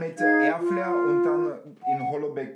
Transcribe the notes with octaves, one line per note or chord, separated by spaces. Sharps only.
D#4 G#4 F5 G#6
F4
F#5